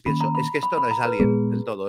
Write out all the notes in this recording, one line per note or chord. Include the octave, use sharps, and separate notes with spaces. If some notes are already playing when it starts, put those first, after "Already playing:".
D#3 A#3 C#4 B5
A#5
B5
B5
B5
A#5
B4
A#2 G#3 B3 G#4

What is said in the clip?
pienso, es que esto no es Alien del todo.